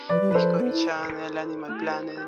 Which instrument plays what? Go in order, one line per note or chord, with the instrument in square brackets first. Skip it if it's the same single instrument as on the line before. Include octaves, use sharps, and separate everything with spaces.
[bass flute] F3 [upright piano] B4 D5
[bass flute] G3
[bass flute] F3 [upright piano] A4 B4 C5
[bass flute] B3
E4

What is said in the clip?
Discovery Channel, Animal Planet.